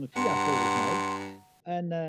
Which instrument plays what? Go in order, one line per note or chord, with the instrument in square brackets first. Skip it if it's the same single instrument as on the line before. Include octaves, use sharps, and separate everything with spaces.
[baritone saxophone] G2 [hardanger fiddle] F#5 A#5 [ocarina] C6